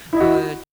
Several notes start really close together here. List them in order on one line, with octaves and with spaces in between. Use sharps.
E4 D#5 F#4